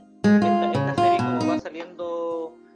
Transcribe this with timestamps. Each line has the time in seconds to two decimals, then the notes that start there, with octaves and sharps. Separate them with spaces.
0.24 G#3
0.42 F4
0.75 C#3
0.98 F4
1.19 B2
1.41 D#4